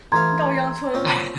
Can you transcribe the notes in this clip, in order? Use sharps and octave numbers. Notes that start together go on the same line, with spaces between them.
A1 E3 F5 A#5 C6 G#6
A#2 C4 C#4